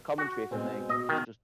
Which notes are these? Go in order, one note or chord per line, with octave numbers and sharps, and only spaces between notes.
F#4
B2 G#3 C4
B2 D#5
D#3